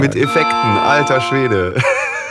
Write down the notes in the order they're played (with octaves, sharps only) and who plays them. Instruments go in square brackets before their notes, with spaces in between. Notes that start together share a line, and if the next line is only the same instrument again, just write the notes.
[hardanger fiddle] A#3 A5 [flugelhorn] F4 [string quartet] D6 [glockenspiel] E6